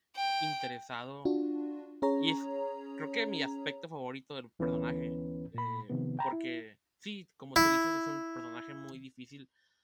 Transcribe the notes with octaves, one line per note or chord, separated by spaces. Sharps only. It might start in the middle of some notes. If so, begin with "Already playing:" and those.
G5
D4 F4 F#4
C#4 G#4 C#5 A#5
D2 E3 B3 C#4 B4
A#2 B5
C3 D#3 F3 B3
G5 A#5 B5
E4
E4